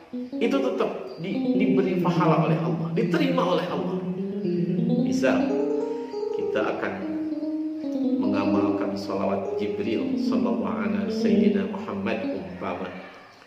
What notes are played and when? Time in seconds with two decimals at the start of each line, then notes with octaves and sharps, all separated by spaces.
0.13 B3
0.33 C#4
0.43 F#4
0.53 G4
0.63 F#4
1.35 C4
1.45 B3
1.55 F#3
1.65 G3
1.74 F#3
1.89 F3
2.02 E3
2.16 D#3
2.49 D#3
2.56 E3
2.96 F3
3.70 F3
3.77 F#3
3.91 F#3
4.05 F#3
4.18 G3
4.32 G#3
4.45 F3
4.58 E3
4.69 F#3
4.78 A#3
4.89 B3
4.99 C4
5.40 D4
5.50 G#4
5.59 A4
5.70 A4
5.80 A#4
6.13 G#4
6.20 A4
6.32 G#4
6.41 G4
6.62 E4
7.02 D#4
7.32 D4
7.43 D#4
7.84 C#4
7.95 C4
8.03 B3
8.24 D#4
8.34 D4
8.43 D#4
8.54 G4
9.45 G#4
9.86 D4
9.99 C4
10.13 A#3
10.27 A3
10.66 A3
11.08 A3
11.21 A#3
11.29 G3
11.35 G#3
12.24 C#4